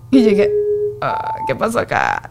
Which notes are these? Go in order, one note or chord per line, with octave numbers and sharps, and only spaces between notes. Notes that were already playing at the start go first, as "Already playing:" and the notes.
G#4
A5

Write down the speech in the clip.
Y llegué, Ah, ¿qué pasó acá?